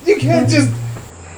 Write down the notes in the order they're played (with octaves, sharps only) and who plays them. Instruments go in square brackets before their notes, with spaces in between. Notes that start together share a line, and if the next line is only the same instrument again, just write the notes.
[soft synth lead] B2
B3
A#2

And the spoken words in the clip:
You can't just